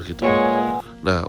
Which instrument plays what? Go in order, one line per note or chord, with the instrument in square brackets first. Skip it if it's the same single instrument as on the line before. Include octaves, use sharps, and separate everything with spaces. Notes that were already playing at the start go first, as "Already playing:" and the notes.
[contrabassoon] A#2 [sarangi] G#3 [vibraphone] B4 F#5 G#5 [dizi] C#5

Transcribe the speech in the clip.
gitu Nah